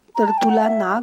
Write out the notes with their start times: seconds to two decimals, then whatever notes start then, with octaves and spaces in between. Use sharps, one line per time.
0.15 A#5
0.27 A5
0.38 G5
0.50 F#5
0.62 E5